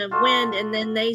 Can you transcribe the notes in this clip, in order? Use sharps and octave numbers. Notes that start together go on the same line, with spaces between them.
F4 F#4 A4 D#5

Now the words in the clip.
of wind. And then they